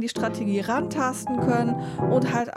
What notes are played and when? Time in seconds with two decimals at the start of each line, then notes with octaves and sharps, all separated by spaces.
0.15 A2 F3 G#3
0.77 A2 F3 G#3
1.27 G#5
1.37 D2 C3 E3 G3 G5
1.68 G5
1.98 D2 C3 E3 G3 G#5